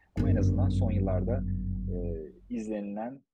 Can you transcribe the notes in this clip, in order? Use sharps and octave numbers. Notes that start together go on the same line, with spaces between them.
G1 F#2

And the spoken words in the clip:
Ama en azından son yıllarda e, izlenilen